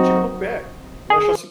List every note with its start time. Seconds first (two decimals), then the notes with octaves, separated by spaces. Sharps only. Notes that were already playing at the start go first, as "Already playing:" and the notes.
Already playing: F#3 C4 D#4 F#4
1.10 G#4